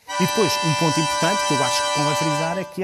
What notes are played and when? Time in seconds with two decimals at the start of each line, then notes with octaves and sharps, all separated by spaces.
0.10 D4 G5 B5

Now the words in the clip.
E depois, um ponto importante que eu acho que convém frisar é que